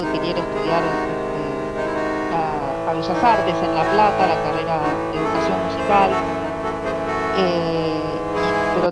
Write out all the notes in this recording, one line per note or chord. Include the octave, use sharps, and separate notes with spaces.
C3 D#3 G#3 D#4
E4
G#4
D#4 F#4
D#4
E4
D#4 F#4
A2 E3 A3
D#4
E4
F#4
E4
D#4
E4
D#4 F#4
F#2 E3 A3 G#4
A4
E4 G#4
C5
A4
G#4 C5
F#4 A4
D#4
F#4 A4
G#4 C5
F#4 A4
G#2 E3 G#3
E4 G#4